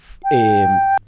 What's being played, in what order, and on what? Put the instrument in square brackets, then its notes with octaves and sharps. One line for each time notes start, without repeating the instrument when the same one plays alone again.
[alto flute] G5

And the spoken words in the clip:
eh,